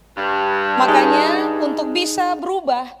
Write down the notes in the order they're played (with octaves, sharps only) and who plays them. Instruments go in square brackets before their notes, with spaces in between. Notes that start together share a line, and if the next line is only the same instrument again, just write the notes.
[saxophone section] G2
[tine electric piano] D#4 G#4